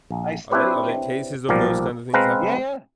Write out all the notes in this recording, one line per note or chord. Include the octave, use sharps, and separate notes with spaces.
A#1
C4 D4 E4 G4 B4 C#5
B1 A#2 F3 G3 A#4 D5
G#3 C4 B4 F5 A#5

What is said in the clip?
I studied. Are there, are there cases of those kind of things happening? Yeah, yeah.